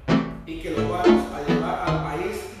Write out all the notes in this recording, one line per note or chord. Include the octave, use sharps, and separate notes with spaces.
C3 E3 F#3 G3 A3 C4
A2 E6
A3 C#4 D#4 F4 A4
E3 F#3 B3
C2 D#3 D#5 C6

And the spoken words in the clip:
y que lo vamos a llevar al país